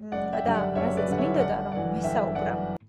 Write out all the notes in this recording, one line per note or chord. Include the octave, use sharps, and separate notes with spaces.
F#1 D5 F#5
E5 G5
F#2 D3 G3
D5 F#5
F#1 C#5 E5
B4 D5
F#2 D3 G3 F#5
C#5 E5
G1 D5 F#5
F#2 E3 D5 F#5
G1 E5 G5
F#2 E3 D5 F#5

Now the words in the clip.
და რაზეც მინდოდა რომ მესაუბრა